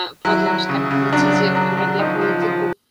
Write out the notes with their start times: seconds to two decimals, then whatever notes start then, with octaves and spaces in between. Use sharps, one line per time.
0.25 F#3 E4
0.46 F#3
0.69 C#3
0.91 C#3
1.12 F#3 D4
1.33 F#3
1.55 F#3
1.77 F#3
1.98 F3 D#4
2.21 F3
2.42 F3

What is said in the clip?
podjąć takie decyzje, które dla polityków